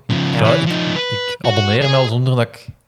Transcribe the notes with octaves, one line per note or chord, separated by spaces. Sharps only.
C#3 F3
E3
F3 D#4
B4
F#4
G#4